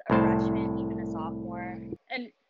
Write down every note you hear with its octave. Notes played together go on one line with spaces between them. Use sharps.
C2 A2 C5 A5